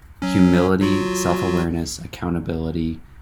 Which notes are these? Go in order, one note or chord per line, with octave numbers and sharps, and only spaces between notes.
F#3 C#4
F#3 F4 F#4